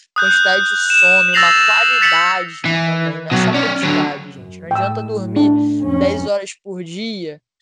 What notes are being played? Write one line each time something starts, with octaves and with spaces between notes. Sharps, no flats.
D#6 F#6 G6
E7
E6 A6 A#6 C7 F7 F#7
A6 B6 C#7 F7 F#7
E3
B2 F#3
C#4 D5
D3 F#3
F#2
A2 G5 E6
D4
F2 C#4